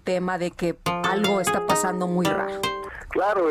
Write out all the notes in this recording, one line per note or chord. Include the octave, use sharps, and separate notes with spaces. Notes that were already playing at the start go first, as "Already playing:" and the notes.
F3
A4
F5
G#4
D#4
G3
C5